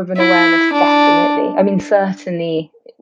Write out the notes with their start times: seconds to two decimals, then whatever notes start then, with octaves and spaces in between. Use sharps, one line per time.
0.17 E4
0.72 D4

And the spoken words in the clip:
of an awareness, definitely. I mean, certainly